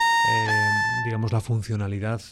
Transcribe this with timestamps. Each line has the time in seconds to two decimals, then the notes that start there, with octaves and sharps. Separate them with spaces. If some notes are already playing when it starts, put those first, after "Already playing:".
Already playing: A#5
0.48 A5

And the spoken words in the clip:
eh, digamos, la funcionalidad